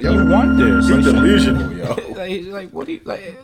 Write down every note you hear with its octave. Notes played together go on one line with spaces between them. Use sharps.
D2 D3 A3 C4 F6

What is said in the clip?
Yo, you want this? He's Like, delusional, yo. like, like, what do you like?